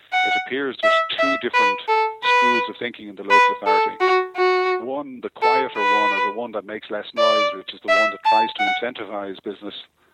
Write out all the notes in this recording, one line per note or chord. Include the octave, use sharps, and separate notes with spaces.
F#5
E5
E5
B4
A4
B4
B4
A4
F#4
F#4
A4
B4
D5
E5
A5
F#5